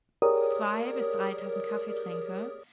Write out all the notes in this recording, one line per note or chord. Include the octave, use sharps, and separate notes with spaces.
G4 G#4 A#4 C#5 D5 D#6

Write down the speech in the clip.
zwei bis drei Tassen Kaffee trinke